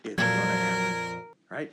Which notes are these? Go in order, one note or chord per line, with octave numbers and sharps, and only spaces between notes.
F2 A#2 F3 F#3 A#4 G#6